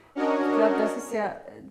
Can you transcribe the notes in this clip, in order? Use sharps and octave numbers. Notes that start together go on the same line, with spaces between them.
C#4 D4 F#4 A#4 C#5 D#5